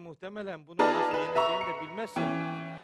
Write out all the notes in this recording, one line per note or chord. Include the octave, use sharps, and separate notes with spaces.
D#4 F4 G#4 B4 D5 A5
B4 E7
B4 E5 A#5 C#6
C#7
E3 C#4 G5